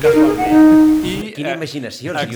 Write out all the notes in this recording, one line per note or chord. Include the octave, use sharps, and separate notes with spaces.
A#4
D#4
G#4
F#5
D#4